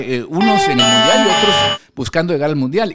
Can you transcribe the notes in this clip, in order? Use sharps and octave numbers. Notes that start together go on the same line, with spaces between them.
G4
A4 E5 F#7
G#4 D5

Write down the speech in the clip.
eh, unos en el Mundial y otros buscando llegar al Mundial.